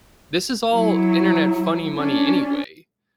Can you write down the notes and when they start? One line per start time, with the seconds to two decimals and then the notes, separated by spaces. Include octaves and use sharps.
0.73 F#3 E4
1.97 C#4 D4